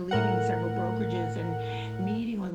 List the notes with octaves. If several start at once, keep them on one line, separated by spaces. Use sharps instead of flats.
A2 A#4 F#5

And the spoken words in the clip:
leading several brokerages and meeting with